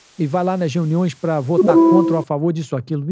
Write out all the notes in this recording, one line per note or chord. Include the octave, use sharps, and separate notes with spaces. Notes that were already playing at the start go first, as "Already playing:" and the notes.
F#4
G#3
C5
E4